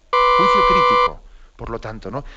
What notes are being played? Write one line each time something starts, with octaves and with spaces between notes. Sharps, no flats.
B4 C6 D6